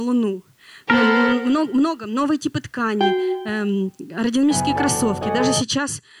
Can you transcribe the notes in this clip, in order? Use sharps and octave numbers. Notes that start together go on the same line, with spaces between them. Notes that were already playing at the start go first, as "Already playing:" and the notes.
B3 A4 A#4 C5
F#4 G5
F#1 B3 B4 G#5 B6
A4 C#5 D5 F#5 A5
G4 A4 C#5 D#5 F#5 G#5
G#4 A4 D#5 G5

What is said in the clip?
Луну. Но, много, много, новые типы тканей, э, аэродинамические кроссовки. Даже сейчас